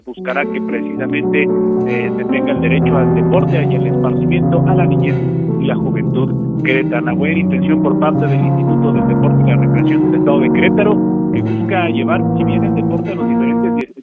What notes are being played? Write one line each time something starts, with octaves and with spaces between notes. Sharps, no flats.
F#3
A3
D4
B2
F#3
A3
B2
G3
C4
E2
B2
G3
C#3
F#3
B3
E2
C#3
F#3
C3
E3
A3
C#2
C3
E3
D#3
G3
F#2
F#2
D#3
G3
C#3
F3
A#3
C#2
C#3
F3
D#3
F#3
A#3
F#2
D#3
F#3
A2
F3
A#3
A1
A2
F3
F3
A#3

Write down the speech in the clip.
buscará que precisamente se tenga el derecho al deporte y al esparcimiento a la niñez y la juventud queretana. Buena intención por parte del Instituto del Deporte y la Recreación del Estado de Querétaro, que busca llevar, si bien el deporte a los diferentes